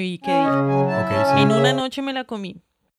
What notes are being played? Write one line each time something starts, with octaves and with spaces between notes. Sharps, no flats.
C#4 G#5
C#5
C#3 D#5
F#3 G#5
E4 A5
C#4 A5
C#3 G#5
C#3 E5